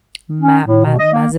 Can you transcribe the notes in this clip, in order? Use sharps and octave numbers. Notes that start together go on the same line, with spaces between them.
C#4
A2
B2
D#5
A#3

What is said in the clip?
מה, מה, מה זה